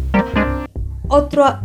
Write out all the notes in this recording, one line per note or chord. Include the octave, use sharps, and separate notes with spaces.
G3 A#3 C4
G#3 C4 D4